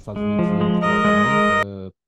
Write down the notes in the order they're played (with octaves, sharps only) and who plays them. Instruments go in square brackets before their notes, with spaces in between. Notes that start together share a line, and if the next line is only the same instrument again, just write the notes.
[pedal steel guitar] G#3
F3
G#3
[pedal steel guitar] A#4 [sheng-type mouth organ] D#5
[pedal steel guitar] G#3
A#4